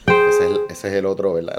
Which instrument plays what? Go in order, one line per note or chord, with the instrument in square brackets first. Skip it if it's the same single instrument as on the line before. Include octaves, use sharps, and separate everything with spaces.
[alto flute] G#4 [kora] C5 G5